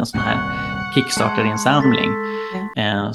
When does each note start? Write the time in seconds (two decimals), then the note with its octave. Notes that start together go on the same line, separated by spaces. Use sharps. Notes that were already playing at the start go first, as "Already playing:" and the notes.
0.14 D#1 C2 F#2 F#5 C#6 F#6
1.17 G#3 A5 C6 G#6
1.81 A4 A6 B6